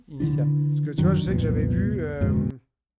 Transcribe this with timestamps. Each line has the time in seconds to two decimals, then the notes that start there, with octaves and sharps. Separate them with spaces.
0.20 D3 E3 D4
0.98 F#2 D#3 F#3 D4
1.26 C2 F2 A#2 B3
2.21 F2 G#2 B2 D3